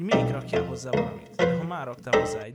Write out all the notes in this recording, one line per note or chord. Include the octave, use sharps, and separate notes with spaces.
B1 G3 C4 D#4 F4 D5
F2 F4
C#2 A#3
F3 F4 B4 C5
D4 D#4 G4 A4 C5 D#5